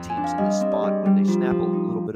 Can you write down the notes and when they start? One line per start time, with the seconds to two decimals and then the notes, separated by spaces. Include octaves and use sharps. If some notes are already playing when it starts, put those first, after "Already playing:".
Already playing: F2
0.10 G#5
0.17 D4
0.24 F5
0.38 G3 D#5
0.50 D#5
0.61 C4 D#5
0.72 D5
0.83 G3 G#4
1.06 G3
1.27 F3 F4
1.50 F3
1.73 D#4